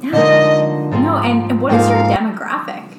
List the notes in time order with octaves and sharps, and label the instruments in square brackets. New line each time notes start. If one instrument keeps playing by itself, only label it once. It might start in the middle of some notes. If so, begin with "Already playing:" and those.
[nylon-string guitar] D3 F3 G#3 D#4 A#4 [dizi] D#5
[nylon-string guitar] G#2 F3 G#3 C4
[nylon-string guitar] G#2 F3 A#3 D#4 G#4 [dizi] F5 G5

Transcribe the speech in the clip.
Yeah. No, and, and what is your demographic?